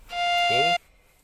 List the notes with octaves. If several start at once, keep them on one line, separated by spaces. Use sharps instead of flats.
F5